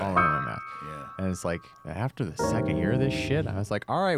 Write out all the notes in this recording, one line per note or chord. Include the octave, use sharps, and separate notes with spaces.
C#6 D#6 E6 G6 C#7
D2 G2 C3 D#3 A#4 C#5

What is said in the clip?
I'll wear my mask. Yeah. And it's like after the second year of this shit, I was like, all right,